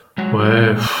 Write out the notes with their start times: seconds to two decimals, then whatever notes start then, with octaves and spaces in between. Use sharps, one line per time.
0.18 F#3 G#3 F#4
0.39 F#3 F#4
0.59 A#2